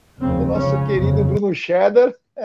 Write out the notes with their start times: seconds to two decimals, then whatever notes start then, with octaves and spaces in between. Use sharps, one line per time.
0.20 F1 D#2 C#3 C4
0.56 C#2 C#3 C#4
0.93 G1 F2 C#3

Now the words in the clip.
o, nosso querido Bruno Cheddar,